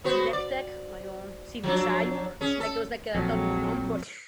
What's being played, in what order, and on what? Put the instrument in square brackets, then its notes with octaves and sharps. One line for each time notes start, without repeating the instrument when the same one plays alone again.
[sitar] B3 F#4 C5
D5
F3 F#3 D4
C#4 G#4
A4
[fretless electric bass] A#1 [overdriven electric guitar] F2 [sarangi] F#3 [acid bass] A4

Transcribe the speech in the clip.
direktek, nagyon szívük, szájuk, és nekem az meg kellett tanulnom, hogy,